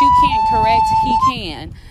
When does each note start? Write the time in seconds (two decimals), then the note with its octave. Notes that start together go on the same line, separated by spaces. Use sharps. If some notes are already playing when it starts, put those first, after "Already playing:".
Already playing: B5
0.30 A5
1.20 C6